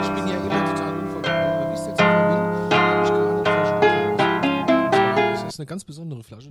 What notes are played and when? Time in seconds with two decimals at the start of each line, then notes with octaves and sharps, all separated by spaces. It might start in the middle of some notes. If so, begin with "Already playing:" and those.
Already playing: G2 E3 G3
0.50 G2 E3 G3
1.24 G2 E3 C5
1.98 G#2 F3 G#3
2.71 G#2 F3 G#3 F4 G#4
3.45 G#2 F3 G#3
3.82 F4 G#4
4.19 G#2 F3 G#3 E4 G4
4.43 C#4 F4
4.68 C4 E4
4.92 A#2 G3 E4 G4
5.16 F4 G#4